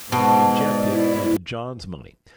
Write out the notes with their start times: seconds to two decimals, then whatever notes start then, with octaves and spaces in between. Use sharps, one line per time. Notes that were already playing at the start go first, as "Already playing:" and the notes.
0.12 G#2 B2 A5
0.58 D5
0.92 E4